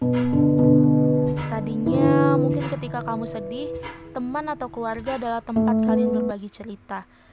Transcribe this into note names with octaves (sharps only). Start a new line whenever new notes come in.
B2
D3
B2
D3
E3
D3
E3
A3
B3